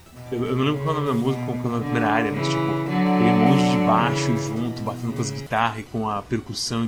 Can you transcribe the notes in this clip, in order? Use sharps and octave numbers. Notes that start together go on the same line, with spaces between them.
B2
C#3
B2
D3
C#3 E3
D3 F#3
C#3 E3
B2
C#3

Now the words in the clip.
Eu, eu não lembro qual é o nome da música, qual é o nome da primeira área, mas tipo, tem um monte de baixo junto, batendo com as guitarras e com a percussão e